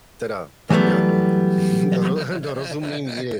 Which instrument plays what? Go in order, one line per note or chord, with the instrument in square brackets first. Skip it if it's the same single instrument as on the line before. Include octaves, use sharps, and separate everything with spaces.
[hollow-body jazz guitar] E3 F#3 G3 A3 B3